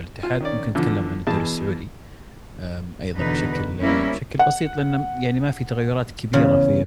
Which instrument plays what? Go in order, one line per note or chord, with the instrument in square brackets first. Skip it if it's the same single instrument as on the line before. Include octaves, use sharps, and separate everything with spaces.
[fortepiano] F4
D#3 C#4 D5
E2 D3 F3
E2 B2 G#4 A5
[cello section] E2 B2 D3 D#4 B4
G3 A#3 B3 C#4 E4
[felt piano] F#5
[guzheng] E2 C#3 B4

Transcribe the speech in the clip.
الاتحاد ممكن نتكلم عن الدوري السعودي أيضا بشكل بشكل بسيط لأن يعني ما في تغيرات كبيرة في